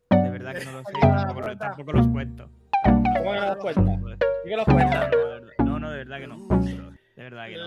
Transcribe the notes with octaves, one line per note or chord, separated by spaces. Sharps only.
G2 F#3 B3 D4 D5 F#5
A#5
F#2 C#3 G3 B3 E5 G5
C#2 B2 A#3
G5
B1 B2 G3 A#3 D4 D5 F#5
F#5
C#5 E5
G1 G2 F#3
A#4 C#5
C#2 C#3 F#3 B3 D4 G5
F#5
E5
D5
A#4 C#5
B1 A#2 A#3 C#4
C#2 B2 F#3 C#4